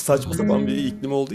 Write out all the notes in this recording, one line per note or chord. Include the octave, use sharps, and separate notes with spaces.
C3
B2
F2
E3
G#3